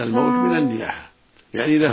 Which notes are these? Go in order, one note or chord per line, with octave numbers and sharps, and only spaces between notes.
B3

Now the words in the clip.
الموت من النياحة. يعني إذا